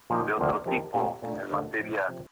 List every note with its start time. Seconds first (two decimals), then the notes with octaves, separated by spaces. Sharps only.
0.10 A#2 F3 A#3 D#4
0.37 D2 C3 F3 A#3
0.66 F3 C4 D#4 G4 A#4
0.94 A#2 A3 C4 G4
1.22 A#2 A3 D4
1.50 D#2 D3 A3
1.79 A2 F3 C4
2.08 C3 F3 C4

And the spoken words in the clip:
de otro tipo en materia